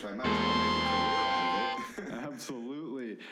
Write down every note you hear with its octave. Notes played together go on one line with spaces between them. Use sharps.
E2 G#3 A#3 A4 C5 C6
G5
C7